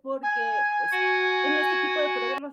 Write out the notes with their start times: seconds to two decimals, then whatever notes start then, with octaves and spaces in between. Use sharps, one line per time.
0.23 G#5
0.92 F#4 F#5